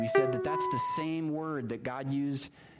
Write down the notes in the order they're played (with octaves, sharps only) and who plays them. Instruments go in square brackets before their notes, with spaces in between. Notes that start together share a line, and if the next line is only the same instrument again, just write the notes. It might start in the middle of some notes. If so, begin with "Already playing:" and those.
Already playing: [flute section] E5
[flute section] F#4 [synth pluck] G4
[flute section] B5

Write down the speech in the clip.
He said that that's the same word that God used